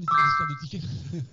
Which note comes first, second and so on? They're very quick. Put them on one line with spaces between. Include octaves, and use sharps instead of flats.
E6 D6 G6 C7